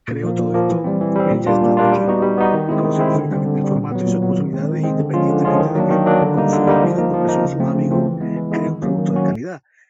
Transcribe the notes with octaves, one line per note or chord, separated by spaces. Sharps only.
A#2
F3 A#3
A#2
F3 A#3
E3
G3 C4
E3
G3 C4
A#2
G3 A#3 D4 F4
A#2
G3 A#3 D4 F4
G3
B3 D#4 F#4
G3
B3 D#4 F#4
D#3
G#3 C4 E4
D#3
G#3 C4 E4
D3
G3 C4
D3
G3 C4
A#2
F#3 B3
A#2
F#3 B3
D#3
G#3 C4
D#3
G#3 C4
D3
F3 G#3 C#4 F4
D3
F3 G#3 C#4 F4
D#3
F#3 A#3 D4
D#3
F#3 A#3 D4
D3
G3 A#3 D#4
D3
G3 A#3 D#4
F3
A#3 D#4
F3
A#3 D#4
C#3
F3 A3 C4
C#3
F3 A3 C4
E3
G#3 B3 E4
E3
G#3 B3 E4
D#3
F#3 A#3 C#4 F#4
D#3
F#3 A#3 C#4 F#4